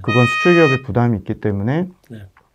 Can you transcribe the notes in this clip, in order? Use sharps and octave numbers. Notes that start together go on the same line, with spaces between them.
D#5